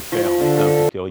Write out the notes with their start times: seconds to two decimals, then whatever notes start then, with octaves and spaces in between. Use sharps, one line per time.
0.12 F3
0.41 D3
0.57 A4